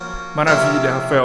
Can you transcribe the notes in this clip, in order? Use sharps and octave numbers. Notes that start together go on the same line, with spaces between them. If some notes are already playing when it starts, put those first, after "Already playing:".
Already playing: F3 A#3 C#4 F#4
C3 F3 A#3 C#4 E4